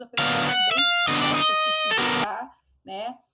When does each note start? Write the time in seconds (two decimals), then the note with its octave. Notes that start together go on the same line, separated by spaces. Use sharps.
0.19 D3 F#3 B3 D4 F5
0.49 F#5
0.71 E5
0.78 F5
1.08 D3 F#3 B3 D4 D#5
1.22 D5
1.34 D#5
1.91 A4
1.98 D3 F#3 B3 D4 A#4